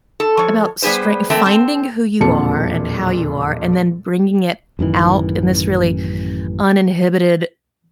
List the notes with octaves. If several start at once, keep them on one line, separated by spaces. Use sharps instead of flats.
A4
F3 C#5
G3 B3 G#4 B4 C5
E3 A3 A#3 C4
C4
E1 F2 A#2 A4 A5 C#7
A1 F#2 D#3 E3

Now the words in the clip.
about strength, finding who you are and how you are, and then bringing it out in this really uninhibited.